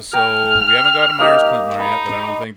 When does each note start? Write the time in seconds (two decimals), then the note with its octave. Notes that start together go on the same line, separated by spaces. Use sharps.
0.13 G5 G#5 A#5 F6
1.20 A#3 D#4 G4
1.79 D#4 B5